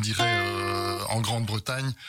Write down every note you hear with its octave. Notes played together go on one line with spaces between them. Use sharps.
F4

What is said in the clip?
dirait euh, en Grande-Bretagne.